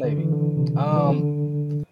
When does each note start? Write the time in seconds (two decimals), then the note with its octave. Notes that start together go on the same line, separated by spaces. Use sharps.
0.04 D3
0.18 E3
0.32 D3
0.57 C3
0.83 G3
0.96 E3
1.10 D3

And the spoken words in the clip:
Navy. Um,